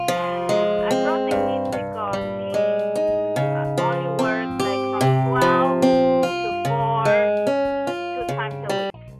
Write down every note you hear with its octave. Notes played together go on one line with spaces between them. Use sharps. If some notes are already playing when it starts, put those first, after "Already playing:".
Already playing: F4
F3
G#3
C4
G2
G2
G3
G#3
D#4
C#3
F3
C4
G4
C3
F3
C4
F4
C#3
G#3
C#4
F4
C#3
G3